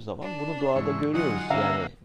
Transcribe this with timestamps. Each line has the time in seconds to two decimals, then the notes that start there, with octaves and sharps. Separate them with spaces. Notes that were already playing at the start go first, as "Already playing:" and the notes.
0.21 D4
0.75 G#2 E3 C#6
1.14 D3 F#3 D4 D#4 F4 D#5 F#5 G#5
1.50 D3 A#3 C#4 D4 E5 F5 A#5 E6